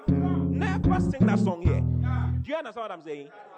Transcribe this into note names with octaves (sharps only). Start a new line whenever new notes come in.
F2 C#3
G#1 F#2 F3 C#4
A#2 F#3 G#3 A3
E2 B2